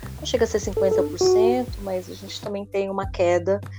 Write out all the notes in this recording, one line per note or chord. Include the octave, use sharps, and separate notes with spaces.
A4
A4
F#4